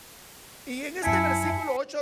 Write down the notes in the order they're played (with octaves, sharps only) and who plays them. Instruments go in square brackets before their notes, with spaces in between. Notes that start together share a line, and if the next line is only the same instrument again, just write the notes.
[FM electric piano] F#2 G#6 [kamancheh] E4 [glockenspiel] G#5 B6 C#7 [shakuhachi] A5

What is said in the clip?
Y en este versículo 8